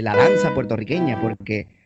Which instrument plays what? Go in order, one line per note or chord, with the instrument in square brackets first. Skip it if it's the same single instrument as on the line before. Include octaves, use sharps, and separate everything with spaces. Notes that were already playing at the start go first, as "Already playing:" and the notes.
[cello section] G3 A#3 D#4 [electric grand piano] B4
[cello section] B2 F#3 B3 E4 G4